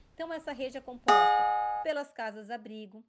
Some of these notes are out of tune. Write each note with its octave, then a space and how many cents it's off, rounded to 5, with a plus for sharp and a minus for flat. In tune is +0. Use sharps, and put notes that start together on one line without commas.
G#4 +0 D#5 -35 F#5 -35